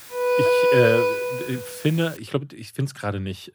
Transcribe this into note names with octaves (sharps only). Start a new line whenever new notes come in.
B4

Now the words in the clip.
Ich äh, finde, ich glaube, ich finde es gerade nicht.